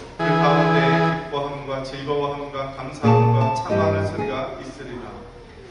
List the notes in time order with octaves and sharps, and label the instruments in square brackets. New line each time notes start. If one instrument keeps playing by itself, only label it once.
[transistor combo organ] E3 G#4
[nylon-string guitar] A#2 G#4 C5 A5
A5
G2 G4 D#5
G#4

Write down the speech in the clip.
그 가운데 기뻐함과 즐거워함과 감사함과 참화하는 소리가 있으리라.